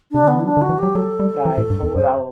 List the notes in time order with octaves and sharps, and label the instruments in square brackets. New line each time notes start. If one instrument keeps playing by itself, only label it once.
[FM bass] C3 [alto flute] D4
[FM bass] D3 [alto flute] B3
[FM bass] E3
[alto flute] E4
[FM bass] F#3 [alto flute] D4
[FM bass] D3
[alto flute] F#4
[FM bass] E3
[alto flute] G4
[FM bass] F#3
[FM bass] F#3 [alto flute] A4
[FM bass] G3
E3
A2
G2
E2
[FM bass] F#2 [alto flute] C5